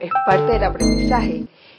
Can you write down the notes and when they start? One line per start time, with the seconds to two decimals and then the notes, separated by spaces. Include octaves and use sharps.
0.11 G5 E6
0.31 D3
0.52 G1
0.80 G1 A3 B3 D#4 C7